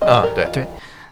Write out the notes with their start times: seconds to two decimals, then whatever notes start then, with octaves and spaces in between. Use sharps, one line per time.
0.01 E3 G3 A#3 D#5
0.23 A#4
0.46 F4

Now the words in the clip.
嗯，对对，